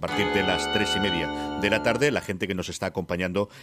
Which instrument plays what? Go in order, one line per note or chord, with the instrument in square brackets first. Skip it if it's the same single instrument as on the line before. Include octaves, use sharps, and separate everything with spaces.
[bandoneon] D2 D4 F6 [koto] B3 G#4 [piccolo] F#5